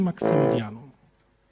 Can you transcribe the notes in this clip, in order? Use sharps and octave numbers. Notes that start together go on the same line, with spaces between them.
A1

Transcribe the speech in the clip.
Maksymilianum.